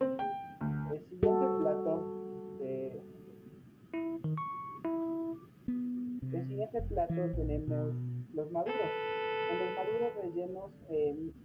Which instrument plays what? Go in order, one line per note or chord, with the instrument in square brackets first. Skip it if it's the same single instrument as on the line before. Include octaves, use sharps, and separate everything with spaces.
[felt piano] C4
G5
D2
[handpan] G3 F#4 A4
[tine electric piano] E4
D#3
C#6
E4
[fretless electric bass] B3
C3
F1
E3
A#1
B2
[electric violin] A4 B4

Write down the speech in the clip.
el siguiente plato, eh, el siguiente plato tenemos los maduros. En los maduros rellenos eh,